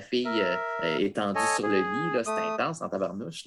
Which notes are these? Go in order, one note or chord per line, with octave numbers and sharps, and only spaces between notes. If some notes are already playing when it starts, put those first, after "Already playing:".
A#4 E5
A4 C#5 D#5 G#5
G#4
A3 D#6